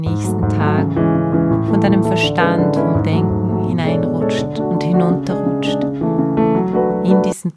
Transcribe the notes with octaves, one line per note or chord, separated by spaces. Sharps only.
G#2
F#3 A3
G#2
F#3 A3
C#3
E3 G#3 C#4
C#3
E3 G#3 C#4
A2
E3 A3
A2
E3 A3
D3
G#3 C#4 E4 B4
D3
G#3 C#4 E4 B4
G#2
F#3 A3
G#2
F#3 A3
B2
G#3 D4 A4 C#5
B2
G#3 D4 A4 C#5
D3
A3 D4 F#4
D3
A3 D4 F#4
C#3
G#3 D4 G#4
C#3
G#3 D4 G#4
C#3
E3 A3
C#3
E3 A3
F#3
A3 D4 F#4 B4
F#3
A3 D4 F#4 B4